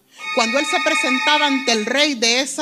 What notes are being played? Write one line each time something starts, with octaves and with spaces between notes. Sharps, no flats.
A5 D#6 A#6 C#7